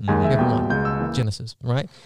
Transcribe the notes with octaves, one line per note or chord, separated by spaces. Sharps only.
D#2 D#3 G#3 G#5
E5
E2 B2 G3 A#3 G5
C#2 C#3 G#3 G6
E6
E3 A#3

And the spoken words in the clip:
Mm-hmm. We have one, Genesis, right?